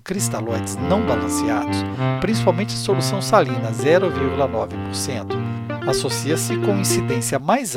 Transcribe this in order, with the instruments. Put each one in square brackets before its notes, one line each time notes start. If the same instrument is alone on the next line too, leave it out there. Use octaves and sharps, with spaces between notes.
[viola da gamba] A#2
G2
F2
[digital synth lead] D4
[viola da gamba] G2
C3
A#2
C3
[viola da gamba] A#2 [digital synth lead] C4
[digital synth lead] G4
[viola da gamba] F2
G2
[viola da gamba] A#2 [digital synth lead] G4
[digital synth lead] D4
F4
[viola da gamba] A#2 [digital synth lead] G4
[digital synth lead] A#4
G4
F4
F4
D4
F4
A#4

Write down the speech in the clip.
cristalóides não balanceados, principalmente solução salina 0,9%, associa-se com incidência mais